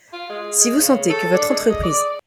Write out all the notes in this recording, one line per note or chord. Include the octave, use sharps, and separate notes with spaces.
F4
G#3
G#3
C#3
A4
D4
G#3
D#5
D5